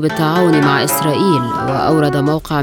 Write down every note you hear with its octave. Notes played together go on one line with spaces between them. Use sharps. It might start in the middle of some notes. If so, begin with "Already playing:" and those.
A3 G4
F#4
A3 E4
F#4
A3
G3
C#3 E4
G4
C#3 F#4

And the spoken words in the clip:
بالتعاون مع إسرائيل وأورد موقع